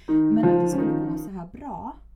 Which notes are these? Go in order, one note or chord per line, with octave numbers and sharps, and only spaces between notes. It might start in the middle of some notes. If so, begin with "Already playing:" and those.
D#3 D#4
F3 F4
C#4
D#3 D#4